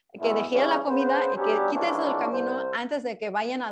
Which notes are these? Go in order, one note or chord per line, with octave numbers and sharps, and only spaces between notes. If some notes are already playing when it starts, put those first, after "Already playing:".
E2 B2 E4
C#3 E3 G3 C#4
C#3 B3 B4 C5
G2 F#3 G3 B3 C#4 G4
A#1 G#2 E3 C#4 D4
C2 C5